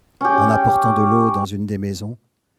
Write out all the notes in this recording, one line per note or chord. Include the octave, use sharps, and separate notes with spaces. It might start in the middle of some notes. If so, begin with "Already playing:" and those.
C#4 G4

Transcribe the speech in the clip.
en apportant de l'eau dans une des maisons,